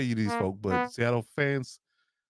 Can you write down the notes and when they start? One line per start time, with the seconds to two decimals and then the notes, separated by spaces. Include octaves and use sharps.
0.28 A#3
0.70 B3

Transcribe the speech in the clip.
you these folk, but Seattle fans,